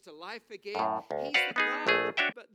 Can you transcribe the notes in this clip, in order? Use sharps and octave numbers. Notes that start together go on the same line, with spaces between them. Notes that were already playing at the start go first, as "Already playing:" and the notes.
F#2 A2
D2
F#4 B4 C5 D5 F5 F#5
B3 D#4 G#4
A#1 A3 G#4
D4 F#4 C#5 E5 G5